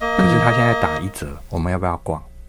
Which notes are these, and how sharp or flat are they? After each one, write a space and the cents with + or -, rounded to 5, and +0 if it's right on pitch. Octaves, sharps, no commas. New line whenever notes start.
A#3 +0 D#5 +25